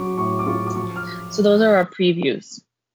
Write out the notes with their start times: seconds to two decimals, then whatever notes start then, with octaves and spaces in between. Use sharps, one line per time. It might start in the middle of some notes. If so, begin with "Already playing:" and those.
Already playing: F#3 C#4 C#6 D6
0.18 A2 C#6
0.39 D6
0.46 F4 C#6
0.67 D6
0.76 F3 C#6
0.96 F6